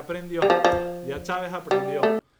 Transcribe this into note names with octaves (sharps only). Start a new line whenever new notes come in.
G3
F3
F3
G3
A3